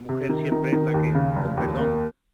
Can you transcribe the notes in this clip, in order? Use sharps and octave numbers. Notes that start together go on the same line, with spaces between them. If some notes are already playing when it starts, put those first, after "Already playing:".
C3
D#3
D#3
D#3
D#2
C#3
F1
D#2
A#3